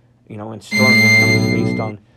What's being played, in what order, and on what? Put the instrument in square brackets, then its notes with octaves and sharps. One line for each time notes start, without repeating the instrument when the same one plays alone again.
[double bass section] A2 [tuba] G#3 [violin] C7
[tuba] B1